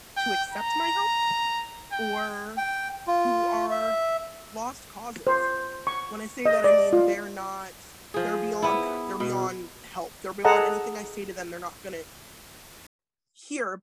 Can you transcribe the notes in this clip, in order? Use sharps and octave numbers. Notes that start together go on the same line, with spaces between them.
G5
A#5
G5
G5
F4
E5
C5
C#6
D#5
D5
F4
F3 G#4
B3 E4
B2
G#4 A4 D#5 F#5 A5 A#5